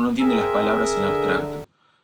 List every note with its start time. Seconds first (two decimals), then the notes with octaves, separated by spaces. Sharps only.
0.20 C4 G#4 A#4 E5
0.90 D3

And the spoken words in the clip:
no entiende las palabras en abstracto.